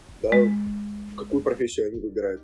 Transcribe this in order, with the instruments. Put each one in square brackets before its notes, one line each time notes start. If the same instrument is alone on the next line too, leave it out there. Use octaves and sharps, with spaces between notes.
[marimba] G#3